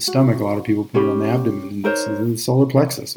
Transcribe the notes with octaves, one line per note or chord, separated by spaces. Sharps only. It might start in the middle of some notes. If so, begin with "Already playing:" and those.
F#4
C#4 G4 B5
D#4 A#4 C5 C#5